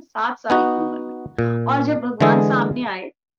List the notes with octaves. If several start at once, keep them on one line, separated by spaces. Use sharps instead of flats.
B3 D#4 F#4
A#2
D3 E3 G#3 G#4